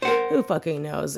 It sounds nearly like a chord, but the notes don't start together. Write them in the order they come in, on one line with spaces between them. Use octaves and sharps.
C5 F#5 A#4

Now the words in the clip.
who fucking knows?